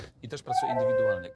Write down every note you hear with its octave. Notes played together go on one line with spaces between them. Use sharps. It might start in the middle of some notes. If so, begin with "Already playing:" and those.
F#5
G5
A5
E5
C5